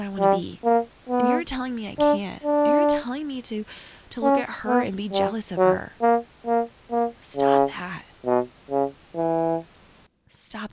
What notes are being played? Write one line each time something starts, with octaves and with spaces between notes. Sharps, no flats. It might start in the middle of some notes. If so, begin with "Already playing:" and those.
G3
A#3
B3
D4
D4
C#4
B3
G3
F#3
A#3
A#3
A#3
C#3
B2
C#3
E3